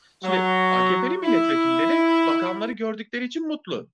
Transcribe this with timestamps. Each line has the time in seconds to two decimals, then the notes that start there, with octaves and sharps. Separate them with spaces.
0.23 F#3
1.22 E4